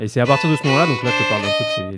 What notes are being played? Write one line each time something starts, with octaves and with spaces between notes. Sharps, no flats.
B4 A5
F#4 B4
D4 C5
D#5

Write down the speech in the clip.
Et c'est à partir de ce moment-là, donc là je te parle d'un truc, c'est